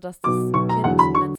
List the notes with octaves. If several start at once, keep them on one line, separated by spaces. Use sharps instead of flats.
B1 B2 F#3 D6
B1 B2 F#3 C#6
A#5
E2 D3 F#3 F#5
B5
D3 F#3 C#6